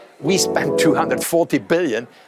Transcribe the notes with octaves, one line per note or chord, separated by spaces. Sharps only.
F#2 E3 A3 F#4 A4
G#4 B4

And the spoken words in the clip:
we spent 240 billion